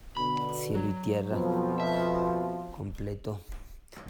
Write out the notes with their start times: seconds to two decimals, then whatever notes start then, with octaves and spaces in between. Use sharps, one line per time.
0.17 B2 D3 B5
0.75 F#3
1.30 F2 B2 F3
1.80 E5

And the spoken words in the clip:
cielo y tierra, completo.